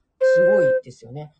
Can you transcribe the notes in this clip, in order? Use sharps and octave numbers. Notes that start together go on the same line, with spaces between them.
C5